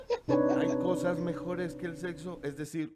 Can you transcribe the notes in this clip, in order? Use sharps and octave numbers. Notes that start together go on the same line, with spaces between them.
C3 D4 D#4 B4 C#5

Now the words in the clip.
hay cosas mejores que el sexo. Es decir,